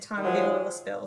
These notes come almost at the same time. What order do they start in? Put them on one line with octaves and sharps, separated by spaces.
D#3 G#3 F#3 F3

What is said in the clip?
time of the oil spill.